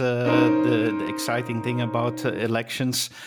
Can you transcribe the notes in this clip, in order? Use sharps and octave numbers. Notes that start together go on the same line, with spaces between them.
C#4 D#4 A#4 C5